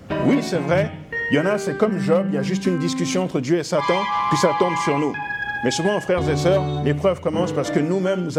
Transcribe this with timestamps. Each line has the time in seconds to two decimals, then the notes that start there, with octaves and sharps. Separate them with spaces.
0.10 D#2 G3 D#4 D#5 B5
0.26 D#3 E3 A3 D4 F#4 C#5
0.42 F#4
0.55 C#3 F3
0.71 F#2 D#3
1.12 A#4
1.39 G4
1.86 G3
2.65 C4
3.77 G#5 B5 C6 D6
5.14 G#5
6.17 E2 D3 A#3 C#4 F#4
7.33 G#2 D3 D#3 B4
7.64 D4 D#4 D5 F5
8.01 G4 F6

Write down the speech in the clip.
oui, c'est vrai, il y en a, c'est comme Job, il y a juste une discussion entre Dieu et Satan, puis ça tombe sur nous. Mais souvent, frères et sœurs, l'épreuve commence parce que nous-mêmes, nous